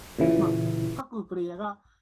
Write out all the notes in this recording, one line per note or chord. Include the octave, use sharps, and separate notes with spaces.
A#2 C#3 E3